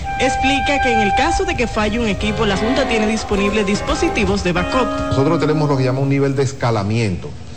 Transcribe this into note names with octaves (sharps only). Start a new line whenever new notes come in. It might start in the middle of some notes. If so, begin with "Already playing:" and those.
G5
F#2 D#5
D3 G#4 C5 D6 F#6
C4 F#4 E5 F#5
A#4
B3 C5
G3
C#3 E3 D#4
C4 G4 G#4
D#2 C#3 E3
C#4 D#5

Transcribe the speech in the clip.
explica que en el caso de que falle un equipo, la Junta tiene disponibles dispositivos de backup. Nosotros tenemos lo que llama un nivel de escalamiento.